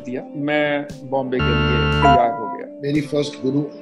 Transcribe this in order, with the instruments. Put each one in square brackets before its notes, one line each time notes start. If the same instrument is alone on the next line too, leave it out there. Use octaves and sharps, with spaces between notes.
[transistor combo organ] D2 A3 F6
[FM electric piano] F5 B5